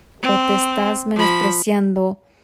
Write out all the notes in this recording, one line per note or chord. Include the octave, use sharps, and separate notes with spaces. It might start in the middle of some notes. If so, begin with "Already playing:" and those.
C4
F3 B5